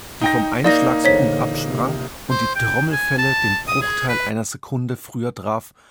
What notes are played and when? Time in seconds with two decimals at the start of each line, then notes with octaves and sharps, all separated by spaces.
0.21 D#4 G5 A#6
0.64 A#3 D#4 D5 A#6
1.04 A#1 E2 D3 C5 C#5 B6
1.64 A#1 C3
2.30 C5
2.55 G5
2.92 G#5
3.18 A5
3.68 D#6
3.82 G#4
4.09 B4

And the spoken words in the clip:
die vom Einschlagspunkt absprang und die Trommelfälle den Bruchteil einer Sekunde früher traf,